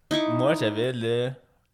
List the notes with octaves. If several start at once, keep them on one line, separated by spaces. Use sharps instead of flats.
D#4 E4 C#6 D6